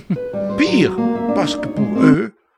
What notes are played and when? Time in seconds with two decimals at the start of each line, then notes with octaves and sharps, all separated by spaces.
0.16 B4
0.33 G3
0.49 C5
0.67 F#3
0.82 F#4
0.98 A#3
1.15 E5
1.28 D4
1.43 D#4
1.63 C#5
1.77 G#3
1.95 C4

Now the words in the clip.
Pire, parce que pour eux,